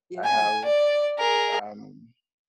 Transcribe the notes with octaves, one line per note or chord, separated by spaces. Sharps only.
G#5
D5
G#4 A#4